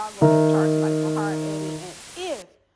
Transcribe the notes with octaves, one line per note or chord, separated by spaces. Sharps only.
D#3 E5 A#5